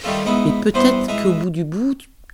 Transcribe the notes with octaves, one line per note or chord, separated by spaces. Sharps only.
D#3 G3 A3 F4 A4
G#2 G#3 B3 D#4 E4
G2 E3 B3 C5 C6
E3 G#3 E5 A#5